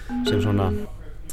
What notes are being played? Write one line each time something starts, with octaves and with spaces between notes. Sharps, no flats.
B3
G#3 G#4
G#3
G#3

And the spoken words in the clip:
sem svona